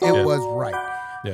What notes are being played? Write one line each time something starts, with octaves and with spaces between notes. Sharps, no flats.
F#4 D5 A#5
F#5 B5 D6 G6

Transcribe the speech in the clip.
It Yeah. was right. Yeah.